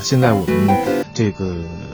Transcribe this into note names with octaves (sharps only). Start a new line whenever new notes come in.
D#2 C4 F5
E3 A3 F#4
B3 C4 E4 C5 F#5 G5
B3 D4 E4 F4 G4 C5